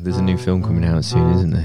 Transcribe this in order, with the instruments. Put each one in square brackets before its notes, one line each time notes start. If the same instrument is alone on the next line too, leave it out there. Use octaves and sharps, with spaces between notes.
[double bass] B2
A2
B2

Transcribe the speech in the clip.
There's a new film coming out soon, isn't there?